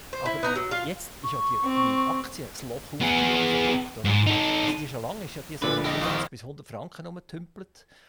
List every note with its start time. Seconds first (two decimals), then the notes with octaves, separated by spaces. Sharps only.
0.13 C5
0.26 E4
0.43 B3 D#4 A#5
0.55 F#3
0.71 F4 F5
1.24 C#6
1.64 C4
3.01 B3 G#4
4.05 G#2
4.26 D#4 A4
5.62 A#1 A#2 D3 B4 D5
5.84 A#1 E4 G4 D#5
6.01 F2 D#3 C5